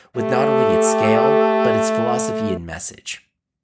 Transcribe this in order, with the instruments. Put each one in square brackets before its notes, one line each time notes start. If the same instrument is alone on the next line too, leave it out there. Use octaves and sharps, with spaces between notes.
[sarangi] A3 [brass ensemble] G4 A4